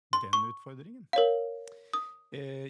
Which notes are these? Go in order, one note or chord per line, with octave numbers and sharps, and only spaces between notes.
C6
C#6
A#4 C#5 F5
D#6